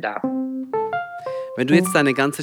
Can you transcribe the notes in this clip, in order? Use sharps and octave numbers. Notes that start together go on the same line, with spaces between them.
C4
A4
F5
C5
F#3
D6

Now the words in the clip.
darf. Hm. Wenn du jetzt deine ganze